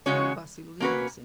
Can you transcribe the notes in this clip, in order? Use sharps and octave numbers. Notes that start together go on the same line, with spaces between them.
C#3 G#3 C#4 F#4 C#5
A#3 C#4 F#4 B4